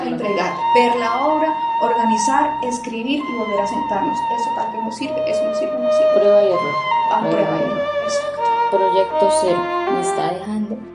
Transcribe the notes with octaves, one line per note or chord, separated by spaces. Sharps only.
C6
A#5
C6
A#5
C6
A#5
D#5
D#5
C6
A#5
D5
A#4
A#4
D#4
F4
G4